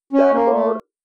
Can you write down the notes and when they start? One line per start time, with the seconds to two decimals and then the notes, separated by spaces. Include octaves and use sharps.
0.13 C#4
0.31 A#3
0.50 A3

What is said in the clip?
دربار